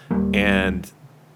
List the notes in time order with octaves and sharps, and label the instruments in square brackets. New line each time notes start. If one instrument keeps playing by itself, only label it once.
[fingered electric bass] D1 G3 A#3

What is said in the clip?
and